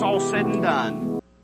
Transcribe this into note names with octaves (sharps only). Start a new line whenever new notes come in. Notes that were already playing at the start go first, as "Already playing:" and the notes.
Already playing: C3 E3 G#3 B3
G4
C3 E3 A3 F#4
E3 G#3 B3